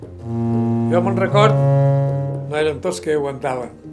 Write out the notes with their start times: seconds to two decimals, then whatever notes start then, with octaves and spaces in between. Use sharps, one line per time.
0.23 A#2
1.27 C#3